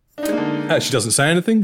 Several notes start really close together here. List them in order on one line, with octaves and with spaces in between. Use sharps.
D4 D#4 G#3 A#3 D3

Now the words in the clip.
Uh, she doesn't say anything.